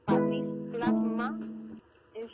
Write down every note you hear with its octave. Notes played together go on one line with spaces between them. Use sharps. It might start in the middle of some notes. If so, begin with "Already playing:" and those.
D#3 G#3 B3 E4 B4
A3 D#4 E4